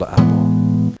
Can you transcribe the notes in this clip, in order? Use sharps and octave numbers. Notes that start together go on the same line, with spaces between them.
A2 E3 G#3 B3